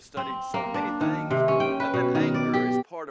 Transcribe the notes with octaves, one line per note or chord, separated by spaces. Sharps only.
C4
A#3
D4
D#3
C3
C#4
G5
B4
B2
D#3
D5
G4